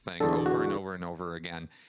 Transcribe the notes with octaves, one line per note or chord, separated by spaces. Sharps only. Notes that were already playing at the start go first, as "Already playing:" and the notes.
E2 D3 A4
F#4